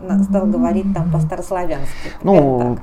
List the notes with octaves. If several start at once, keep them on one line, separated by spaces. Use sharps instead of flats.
G3
G3
G#3
B3
G#3
G3
D#3
F3
D#3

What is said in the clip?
стал говорить там по-старославянски. Ну, так.